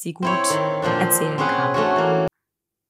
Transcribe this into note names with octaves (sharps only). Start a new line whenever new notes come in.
C4 E4 C#5
D#3
A#2 F3 C4 D4
C4 C#4 G#4 B4 F#5
A3 C#4 D4 F#4
E3 A#3